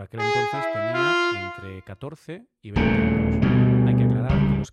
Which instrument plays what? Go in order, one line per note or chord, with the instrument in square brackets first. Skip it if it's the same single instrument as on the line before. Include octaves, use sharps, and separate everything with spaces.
[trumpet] G#4
E4
F4
[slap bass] D#1 E2 C#3 A3
D2 B2 G3
C#2 G3